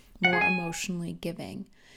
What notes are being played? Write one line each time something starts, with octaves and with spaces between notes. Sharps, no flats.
F#5
G#4
G#5